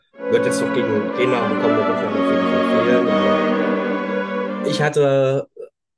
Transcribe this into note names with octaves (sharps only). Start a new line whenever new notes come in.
F3 A3 C#4 B4 C#5
G3 B3 D4 C5 D5
D5 E5
F#3 A#3 C#4 C#5 D#5
D#3 G3 B3 D4 C#5 D#5
B4 C#5
G3 A#3 D4
C5 D5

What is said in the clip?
wird jetzt noch gegen Jena am kommenden Wochenende auf jeden Fall fehlen. Aber ich hatte